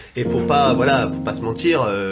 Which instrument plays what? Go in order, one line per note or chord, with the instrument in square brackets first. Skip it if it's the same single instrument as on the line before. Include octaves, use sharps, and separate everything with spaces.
[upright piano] F2 [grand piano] A#3
[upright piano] D#3 C4 D#4